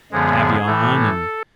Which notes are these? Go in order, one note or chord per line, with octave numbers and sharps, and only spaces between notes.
F#2 D3 F3 G#3 B3 G#4
A2 E3 A3 A4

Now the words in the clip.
have you on and